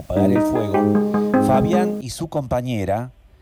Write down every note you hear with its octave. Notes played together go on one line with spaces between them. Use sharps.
G2 D#4
D#4
G#4
G#2 G4
G#3
G#3
G#2 C4
G#3
G#3